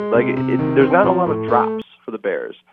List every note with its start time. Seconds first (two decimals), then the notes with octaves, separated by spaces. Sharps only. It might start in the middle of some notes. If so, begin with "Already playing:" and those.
Already playing: G#3
0.14 C3
0.37 C3
0.59 D#3
0.81 C4
1.03 F3
1.26 A2
1.48 A3